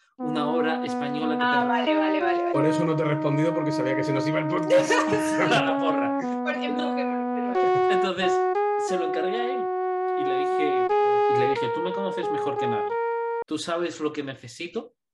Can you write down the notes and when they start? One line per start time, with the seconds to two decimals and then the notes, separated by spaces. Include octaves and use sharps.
0.20 B3
0.87 B3
1.20 B3
1.54 B3
1.87 D#4
2.21 F4
2.54 D#4
2.87 D#4
4.88 D#4
5.54 C#4
6.22 B3
6.55 B3
7.55 F#4
8.22 F#4
8.55 G#4
8.89 F#4
10.89 G#4
11.56 A#4
11.90 A#4
12.23 G#4
12.56 G#4
12.90 A#4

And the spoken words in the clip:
una obra española que Ah, te... vale, vale, vale. vale. Por eso no te he respondido porque sabía que se nos iba el podcast. la porra. Entonces, se lo encargué a él y le dije, y le dije, tú me conoces mejor que nadie. Tú sabes lo que necesito.